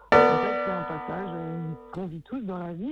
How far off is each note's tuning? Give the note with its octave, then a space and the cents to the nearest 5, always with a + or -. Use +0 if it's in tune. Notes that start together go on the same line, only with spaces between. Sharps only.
B3 +0 A#4 -45 D5 +0